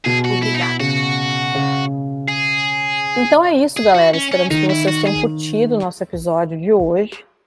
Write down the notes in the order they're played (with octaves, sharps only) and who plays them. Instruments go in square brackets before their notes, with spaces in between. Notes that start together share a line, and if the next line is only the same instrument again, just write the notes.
[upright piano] B2 [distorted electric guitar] G#4
[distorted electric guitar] F#4
E4
D#4
E4
[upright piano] C#3 [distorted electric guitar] F#4
[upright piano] C#3
[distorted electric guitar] G#4
G#4
F#4
C#4
C#4
[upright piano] D#3 [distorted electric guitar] D#4
[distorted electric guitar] E4
F#4
G#4